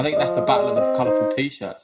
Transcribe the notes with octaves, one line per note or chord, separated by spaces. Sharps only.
D5
F3 D#5
D#5
G#3
D5
C4 D#5
D#4 C5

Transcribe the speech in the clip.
I think that's the battle of the colourful t-shirts.